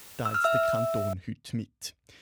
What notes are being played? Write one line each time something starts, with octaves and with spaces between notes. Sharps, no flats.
E6
F6
E5 E6